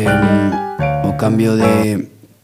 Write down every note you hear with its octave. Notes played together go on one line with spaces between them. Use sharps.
C2 D5 G5 F6 F#6 D7
G3 A4 D#5
G4 G#5
D2 C#5 F5 D7
C3
G2 B4 C#5 G#5 E6 D7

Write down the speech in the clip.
o cambio de,